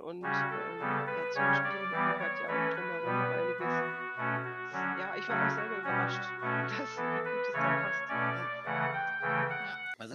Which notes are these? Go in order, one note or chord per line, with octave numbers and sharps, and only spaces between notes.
C#3 G3 C#4 F#4
A4
C#3 G3 B3
B4
C#3 G3 C#4 C#5
D5
E3 G3 B3
C#5
E3 A3 C#4 B4
B4
B2 G3 B3
E3 B3 F#4
B2 A3 C#4
F#4
D3 F#3 C#4
C#3 F#3 A3 C#4
F#4
B2 G3 C#4 F#4
F#4
B2 A3 C#4 F#4
A4
E3 B3
B4
C#3 E3 A3 C#4 C#5
B2 A3 C#4 D5
C#3 E3 A3 F#5
G5
C#3 E3 A3
F#5